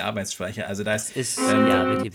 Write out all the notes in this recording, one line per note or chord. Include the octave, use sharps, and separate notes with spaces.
C4 F#4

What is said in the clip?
Arbeitsspeicher. Also das ist ähm, ja wirklich